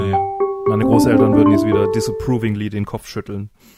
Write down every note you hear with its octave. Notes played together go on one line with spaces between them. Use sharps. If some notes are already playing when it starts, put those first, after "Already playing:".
Already playing: G4
G5
G4
G4
C4
D4 A5
D4
C4
G4
D4
C6
E4
G4 A4